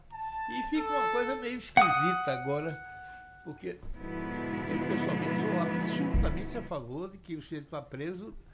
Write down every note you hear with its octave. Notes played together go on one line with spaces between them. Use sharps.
A5
A4
F#5 D#6
G#2 B2 D3 F3 B3 E4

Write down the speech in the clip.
E fica uma coisa meio esquisita agora, porque eu pessoalmente sou absolutamente a favor de que o sujeito vá preso